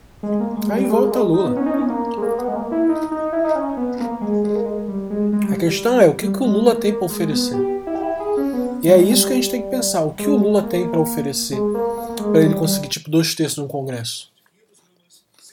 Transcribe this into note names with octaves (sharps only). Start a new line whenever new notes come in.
G#3
A#3
G#3
G3
G#3
A#3
G#3
D#4
B3
C#4
D#4
C#4
B3
A#3
G#3
A#3
B3
G#3
A#3
E4
D#4
D#4
E4
D#4
C#4
B3
A#3
G#3
G#3
A#3
G#3
G3
G#3
G#3
G3
G3
G3
G#3
A#3
A#3
G#3
B3
G4
E4
G4
E4
G#4
C#4
B3
G3
G#3
G3
G#3
G#3
A#3
G#3
A#3
A#3
A#3
G#3
G3
G3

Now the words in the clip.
Aí volta Lula. A questão é o que, que o Lula tem para oferecer. E é isso que a gente tem que pensar. O que o Lula tem para oferecer para ele conseguir tipo dois terços no Congresso?